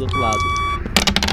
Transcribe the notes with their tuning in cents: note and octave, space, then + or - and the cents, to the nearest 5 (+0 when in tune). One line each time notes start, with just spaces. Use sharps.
D6 -45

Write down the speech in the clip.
do outro lado.